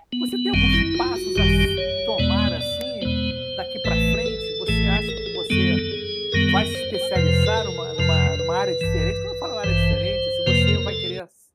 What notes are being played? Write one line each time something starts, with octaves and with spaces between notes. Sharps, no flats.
B3
B3
G#1 F#2 D#3 G3 C4
E4
F4
F#4
G#1 F#2 D#3 G3 G4
C#5
E2 B2 G#3 B3 D5
D5
E2 B2 G#3 B3 C5
A1 A2 E3 A3 B4
A4
A1 A2 E3 A3 G#4
A#4
A4
G#4
A4
F#2 D#3 G3 B3 A4
G#4
F#2 D#3 G3 B3 A#4
A#4
C5
C5
F2 C3 F3 B4
A4
A#4
F2 C3 F3 B4
B4
A1 G2 E3
A1 G2 E3 C5
F2 C3 F3 A#3 B4
A#4
A4